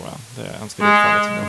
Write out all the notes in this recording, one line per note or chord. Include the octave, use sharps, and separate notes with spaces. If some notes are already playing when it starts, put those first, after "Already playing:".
G#3